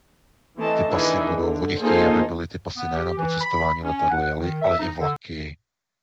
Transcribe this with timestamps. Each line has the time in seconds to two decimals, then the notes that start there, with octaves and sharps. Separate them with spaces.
0.57 E3 A3 C4 D#5 A5
0.90 D#3 E3 D4 D#4 G#4 E5
1.41 D3
1.79 A#3 D#4 F4 G#4 A4 C5
2.77 B3
2.94 G4
3.17 E3
3.40 B5
3.84 C#4
4.09 F#5
4.39 D#3
4.61 E5
4.79 D#4
4.99 D3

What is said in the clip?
ty pasy budou, oni chtějí, aby byly ty pasy nejenom pro cestování letadly, ale, ale i vlaky,